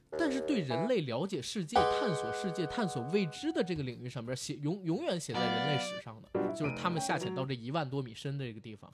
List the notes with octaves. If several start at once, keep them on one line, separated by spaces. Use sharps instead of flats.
D#2
E3
G#3 G4 B4 F#5
F#3 B3 F#4 D5 F5
B2 F#3 G3 D4 F4 F#4
E4
F1 D7 D#7
C#4 G5
E3
F#3 F7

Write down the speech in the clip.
但是对人类了解世界、探索世界、探索未知的这个领域上边写永永远写在人类史上的，就是他们下潜到这一万多米深的这个地方。